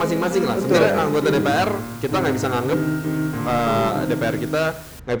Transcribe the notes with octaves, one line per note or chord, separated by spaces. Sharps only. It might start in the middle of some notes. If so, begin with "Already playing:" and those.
G#3 C4
G3 A#3
G#3 C4
G3
F3 G#3
D#3 G3
G#2
G#2
A#2
D3
G#2 C3
D3
C3 D#3
C3 D#3
A#2 D3
A#3
G#3
G3
F3
C3 D#3